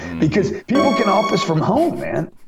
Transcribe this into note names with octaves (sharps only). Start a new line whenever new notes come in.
G3 E4 C#5 C#6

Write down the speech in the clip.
Because people can office from home, man.